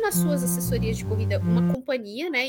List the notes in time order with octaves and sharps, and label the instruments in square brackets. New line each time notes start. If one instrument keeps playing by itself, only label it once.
[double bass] F3
B1
G2
F3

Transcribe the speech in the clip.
nas suas assessorias de corrida uma companhia, né?